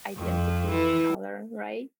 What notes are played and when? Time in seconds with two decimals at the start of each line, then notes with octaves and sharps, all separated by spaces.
0.16 F2
0.68 E3